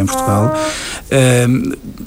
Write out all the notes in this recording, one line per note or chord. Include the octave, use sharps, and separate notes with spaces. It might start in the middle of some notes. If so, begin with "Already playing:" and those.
C4
D#4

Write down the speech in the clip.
em Portugal, uh,